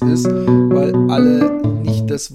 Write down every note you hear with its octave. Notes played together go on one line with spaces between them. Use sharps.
B2
F#3
B2
F#3
B2
B3
D4
A2
A2